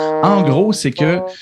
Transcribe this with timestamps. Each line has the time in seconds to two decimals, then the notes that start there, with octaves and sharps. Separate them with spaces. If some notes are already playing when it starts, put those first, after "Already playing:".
Already playing: D#3
0.98 F3
1.14 F#3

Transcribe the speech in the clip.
En gros, c'est qu'il